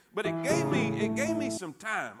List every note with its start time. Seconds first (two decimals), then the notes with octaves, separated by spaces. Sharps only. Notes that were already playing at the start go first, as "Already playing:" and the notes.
0.25 E3 E4
0.49 A1 C#3
0.72 E3
0.75 A2 C#3
1.00 A3
1.26 E4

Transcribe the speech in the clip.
But it gave me, it gave me some time.